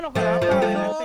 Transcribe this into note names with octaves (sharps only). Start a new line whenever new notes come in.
F3 A3
F3
G3
F3 A3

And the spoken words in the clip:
lo jalaba para adelante.